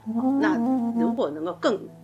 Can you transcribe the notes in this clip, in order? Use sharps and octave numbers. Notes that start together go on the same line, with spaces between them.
A3
A#3
C4
C#4
D#4
A#3
C4
A#3
A#3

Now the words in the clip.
好，那如果能够更。